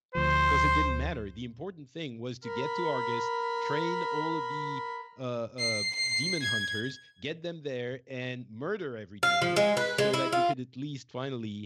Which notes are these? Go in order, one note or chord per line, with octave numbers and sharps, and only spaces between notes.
D2 F3 C5
A#4 B5
C7
C7
G#6
F5
F3
G#3
B4
G#3
E4
F4